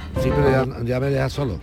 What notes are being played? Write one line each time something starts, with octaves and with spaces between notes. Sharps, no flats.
D2 C3 F3 C5
A4
B2 G4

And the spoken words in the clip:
Sí, pero ya, me dejas solo.